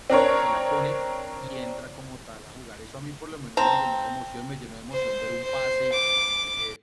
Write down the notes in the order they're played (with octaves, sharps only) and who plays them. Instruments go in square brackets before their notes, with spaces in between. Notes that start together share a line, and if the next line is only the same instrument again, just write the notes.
[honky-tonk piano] C4 D4 A#4 C#5
[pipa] C4 A5 A#5
[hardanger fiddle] C5
C5
D6